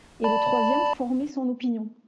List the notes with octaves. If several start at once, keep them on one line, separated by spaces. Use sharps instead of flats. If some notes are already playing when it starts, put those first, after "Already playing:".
D5 A5 B5